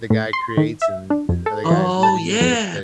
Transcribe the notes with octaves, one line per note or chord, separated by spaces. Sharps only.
A2
C6
D#3
E5
D4
F2
A4
E3
A5
F2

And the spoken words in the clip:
the guy creates and the other Oh living with it, yeah,